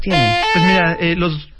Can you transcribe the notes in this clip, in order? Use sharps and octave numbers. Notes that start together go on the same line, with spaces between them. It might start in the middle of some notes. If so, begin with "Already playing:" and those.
F4
A4